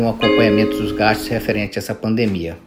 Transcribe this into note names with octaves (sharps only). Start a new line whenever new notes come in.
C4 D#4 G#4 C5 C#5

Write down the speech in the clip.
um acompanhamento dos gastos referentes a essa pandemia.